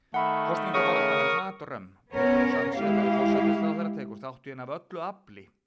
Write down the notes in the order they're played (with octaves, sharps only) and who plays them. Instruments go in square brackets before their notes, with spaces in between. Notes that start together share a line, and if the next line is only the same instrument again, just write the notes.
[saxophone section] D#3 A3 [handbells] F#5 B5
[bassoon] C#3 [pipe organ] A#4 C#6 D#6
[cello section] B3 C#4 A#4 C#5
G#3 E4 G4 F5